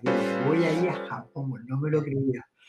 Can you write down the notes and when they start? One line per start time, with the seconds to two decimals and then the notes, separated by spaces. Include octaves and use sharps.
0.06 G3 C#4 F4 A4 B4 C5